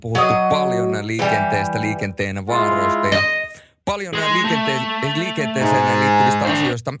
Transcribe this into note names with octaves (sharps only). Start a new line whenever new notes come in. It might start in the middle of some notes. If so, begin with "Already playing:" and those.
F#3 D#5
E3 G3
G#3 E4 F4
D#5
G#4 C6
A3
G#2
D4 C5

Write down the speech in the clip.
puhuttu paljon liikenteestä, liikenteen vaaroista ja paljon liikente- liikenteeseen liittyvistä asioista.